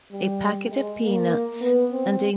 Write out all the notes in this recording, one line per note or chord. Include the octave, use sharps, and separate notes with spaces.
G3
G#3
A#3
B3
C4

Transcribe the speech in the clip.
a packet of peanuts, and a